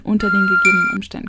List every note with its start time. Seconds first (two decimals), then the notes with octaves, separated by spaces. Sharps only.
0.20 F6
0.65 D7